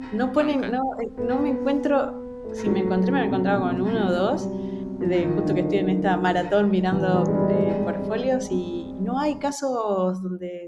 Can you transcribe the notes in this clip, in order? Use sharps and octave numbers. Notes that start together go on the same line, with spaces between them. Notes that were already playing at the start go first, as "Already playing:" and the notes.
Already playing: C4
C4
B3
A3
F#3
C#3
C3
B2
C3
F#3
G3
F3
D#3
D3
E3
G3
G#3
G3
G3
G#3
C4
C4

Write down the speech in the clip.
No ponen, no, eh, no me encuentro, si me encontré, me he encontrado con uno o dos, de justo que estoy en esta maratón mirando eh, portfolios y no hay casos donde